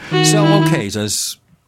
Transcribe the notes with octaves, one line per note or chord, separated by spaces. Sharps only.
D#3 F#4
E4